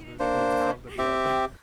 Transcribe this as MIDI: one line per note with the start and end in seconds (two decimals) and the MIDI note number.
0.20 0.71 58
0.20 0.71 62
0.20 0.71 72
0.98 1.45 60
0.98 1.45 67
0.98 1.45 76